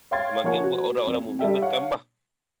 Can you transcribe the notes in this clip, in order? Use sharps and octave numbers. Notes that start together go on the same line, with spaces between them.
C#5 F5 G5 C6 G#6 A6
F3 A#3 C#5 F#5 G#5
F#4
F2
G3 A4 E5 G5
C#5 F5 F#5